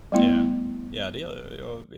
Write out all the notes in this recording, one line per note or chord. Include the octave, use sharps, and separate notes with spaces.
G3 A3 B3 E4